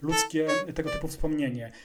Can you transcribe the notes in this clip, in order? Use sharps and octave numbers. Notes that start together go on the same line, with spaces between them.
A4
C#5
D5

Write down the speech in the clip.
Ludzkie tego typu wspomnienie.